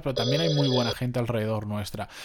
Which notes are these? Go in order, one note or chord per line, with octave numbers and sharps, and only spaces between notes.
G#4 B4 C#5 D5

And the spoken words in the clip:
pero también hay muy buena gente alrededor nuestra.